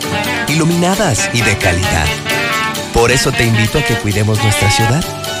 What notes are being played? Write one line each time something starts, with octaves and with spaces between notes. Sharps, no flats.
G#3
B3
A#3
G3
G3
G3
G#3
A3
A3
A#3
A3
A#3
A#3
G#3
A#3
C#4
D4
C#4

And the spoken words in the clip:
iluminadas y de calidad. Por eso te invito a que cuidemos nuestra ciudad.